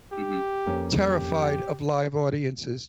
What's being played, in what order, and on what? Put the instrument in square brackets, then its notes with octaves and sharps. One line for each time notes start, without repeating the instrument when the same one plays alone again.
[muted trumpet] G4
[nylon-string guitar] F2 A#3 C#4
[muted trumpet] G4